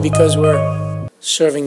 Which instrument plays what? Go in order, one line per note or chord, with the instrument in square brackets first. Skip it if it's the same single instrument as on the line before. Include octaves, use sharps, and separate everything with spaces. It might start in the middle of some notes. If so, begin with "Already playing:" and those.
Already playing: [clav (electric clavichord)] G#1 G#2 D#3
D#5
D#5
C#5